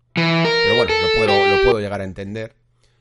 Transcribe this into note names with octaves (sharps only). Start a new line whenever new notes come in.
E3
A#4
A4
G4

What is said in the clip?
Pero bueno, lo puedo, lo puedo llegar a entender.